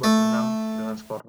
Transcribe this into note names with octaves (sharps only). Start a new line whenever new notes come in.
A3